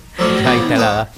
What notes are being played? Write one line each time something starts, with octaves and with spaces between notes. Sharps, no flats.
F3 F#3 A3 D4 E4 F4
C#3 E3 B3 G4
C5 C#5 D#5 G5 A5 B5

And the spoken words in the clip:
ya instalada.